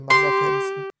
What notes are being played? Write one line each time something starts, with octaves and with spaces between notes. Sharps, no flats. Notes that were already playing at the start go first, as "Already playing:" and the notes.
G4 C6